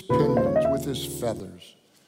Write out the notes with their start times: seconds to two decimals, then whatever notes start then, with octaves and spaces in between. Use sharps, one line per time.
0.09 D#2 C#3 F3 B4
0.19 A4
0.28 B4
0.37 C5
0.46 C#5
0.56 D#5
0.65 E5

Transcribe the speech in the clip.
pinions, with His feathers,